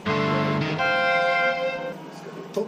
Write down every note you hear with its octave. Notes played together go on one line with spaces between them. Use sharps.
G2 D3 A3 C6
C#2 D#3
C5 F5 G5